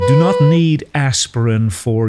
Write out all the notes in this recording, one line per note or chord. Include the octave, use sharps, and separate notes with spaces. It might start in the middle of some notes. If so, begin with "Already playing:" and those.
B4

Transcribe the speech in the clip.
do not need aspirin for